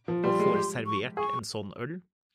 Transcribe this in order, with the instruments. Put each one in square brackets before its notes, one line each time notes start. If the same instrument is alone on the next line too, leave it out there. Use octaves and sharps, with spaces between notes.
[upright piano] F3
[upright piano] G3 [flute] C6
[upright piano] G#3
G4
[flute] C#6
[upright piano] G#4 [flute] C#6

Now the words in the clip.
og får servert en sånn øl